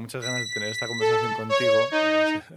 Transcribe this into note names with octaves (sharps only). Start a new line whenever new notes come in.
B6
A4
C#5
D#4